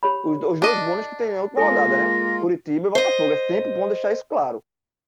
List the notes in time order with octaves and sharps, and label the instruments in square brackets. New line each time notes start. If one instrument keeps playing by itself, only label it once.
[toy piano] G4 C#5 B5
[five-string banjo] D4 D#5
[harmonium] G#3 A#3 F4 [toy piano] A4 G#5 [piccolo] A#6
[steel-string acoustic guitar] C5 D#5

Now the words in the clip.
Os, os dois bônus que tem na última rodada, né? Curitiba e Botafogo. É sempre bom deixar isso claro.